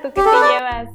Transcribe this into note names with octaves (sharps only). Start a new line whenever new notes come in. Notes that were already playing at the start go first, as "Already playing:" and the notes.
G4
A4
B4
D5